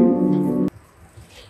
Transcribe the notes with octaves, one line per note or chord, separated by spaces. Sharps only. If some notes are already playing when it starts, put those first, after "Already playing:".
Already playing: F3
F#3 B3 D4
D3
F#3 B3 D4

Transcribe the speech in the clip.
Y